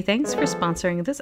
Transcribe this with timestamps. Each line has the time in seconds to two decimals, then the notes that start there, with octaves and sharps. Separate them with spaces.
0.24 G#3
0.29 B3
0.33 G#4
0.38 A4
0.43 F3